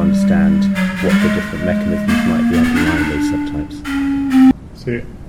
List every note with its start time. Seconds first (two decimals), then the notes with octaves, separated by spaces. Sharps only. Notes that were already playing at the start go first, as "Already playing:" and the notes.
Already playing: G3
0.75 F#3
0.97 F#3
1.09 G3
1.19 G#3
2.08 A#3
2.53 B3
2.64 B3
2.75 D4
2.86 D#4
2.97 D4
3.86 C#4
4.30 C4